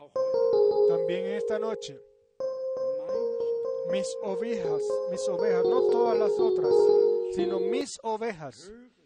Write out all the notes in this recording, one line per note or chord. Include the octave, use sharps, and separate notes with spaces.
C5
A#4
G#4
G#4
C5
C5
C5
A#4
A#4
C5
C5
A#4
G#4
C5
C5
A#4
F#4
G#4
A#4
A#4
G#4
F#4
A#4
G#4
A#4
G#4
F4